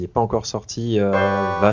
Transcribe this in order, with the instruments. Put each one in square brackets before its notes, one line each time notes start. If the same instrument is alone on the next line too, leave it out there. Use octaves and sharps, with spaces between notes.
[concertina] G4 B4 C#6 [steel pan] C5 [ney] D5